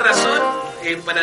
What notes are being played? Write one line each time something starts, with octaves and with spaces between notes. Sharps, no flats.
C4
D#3 G3 A#3
C4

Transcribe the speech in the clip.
razón eh, para